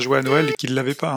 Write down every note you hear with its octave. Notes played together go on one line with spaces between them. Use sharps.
A4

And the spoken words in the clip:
jouet à Noël et qu'il ne l'avait pas.